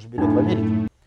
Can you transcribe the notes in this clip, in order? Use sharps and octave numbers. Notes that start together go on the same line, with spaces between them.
F#2 A2 A3 D4 D#4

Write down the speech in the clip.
же берет в Америке.